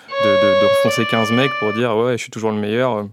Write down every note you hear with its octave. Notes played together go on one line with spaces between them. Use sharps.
C#5
D5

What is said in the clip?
de- de- d'enfoncer 15 mecs pour dire ouais, je suis toujours le meilleur.